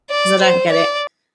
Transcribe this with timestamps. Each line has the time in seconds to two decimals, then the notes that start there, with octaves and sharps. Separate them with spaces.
0.10 D5
0.41 C5
0.71 D5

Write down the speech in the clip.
because I don't get it.